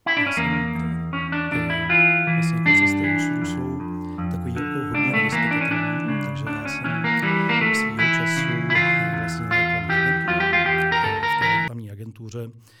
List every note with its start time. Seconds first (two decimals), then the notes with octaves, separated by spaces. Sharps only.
0.06 E4
0.17 D4
0.26 C#4
0.37 E2 A#3
0.75 E2
1.13 E2 C#4
1.32 D4
1.51 E2 D4
1.70 E4
1.89 E3 F4
2.27 E3
2.65 G2 D4
3.04 E3
3.41 F2
3.80 F2
4.18 F2
4.56 D3
4.94 C#2 D4
5.14 A3
5.32 E3 A#3
5.51 D4
5.61 C#4
5.70 E3 D4
6.08 C#3
6.46 D2 D4
6.65 C#4
6.84 E3 C#4
7.04 A#3
7.22 E3 G3
7.49 A#3
7.60 D2 A3
7.99 E3 E4
8.37 C#3
8.70 E4
8.75 E3 F4
9.13 E2
9.51 E2 F4
9.89 E3 G4
10.28 E2 F4
10.40 G4
10.53 F4
10.65 E2 G4
10.92 A#4
11.03 D2 A4
11.23 A#4
11.41 E3 A#4